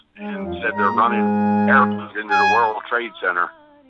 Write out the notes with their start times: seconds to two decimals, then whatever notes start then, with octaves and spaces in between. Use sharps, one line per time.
0.18 G#3
0.30 G3
0.42 F2 F3
0.57 G2 G3
0.73 G#2 G#3 A#5
0.89 A#2 A#3
1.04 G#2 G#3 G#5
2.30 G2 G3 G#5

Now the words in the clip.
and said they're running airplanes into the World Trade Center.